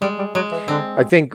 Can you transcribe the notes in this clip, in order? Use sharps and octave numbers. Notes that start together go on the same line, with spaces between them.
G3 G#3
G3
F#3 G#3
E3
D3 C4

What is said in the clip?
I think